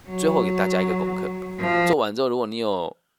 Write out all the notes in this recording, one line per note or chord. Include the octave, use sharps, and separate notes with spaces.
F#3
F3